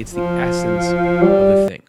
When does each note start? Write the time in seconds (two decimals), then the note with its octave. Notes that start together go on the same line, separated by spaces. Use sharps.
0.08 F3
1.22 G3